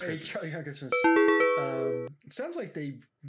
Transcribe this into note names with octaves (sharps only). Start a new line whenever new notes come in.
B4
E4
G#4
G#4
B4